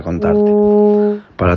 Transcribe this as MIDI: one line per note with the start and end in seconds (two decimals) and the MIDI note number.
0.19 1.14 56